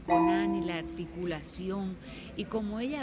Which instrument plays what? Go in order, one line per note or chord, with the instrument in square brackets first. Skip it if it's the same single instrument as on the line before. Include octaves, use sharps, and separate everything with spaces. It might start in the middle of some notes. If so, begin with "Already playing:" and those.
[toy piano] E4 F5 A5 B5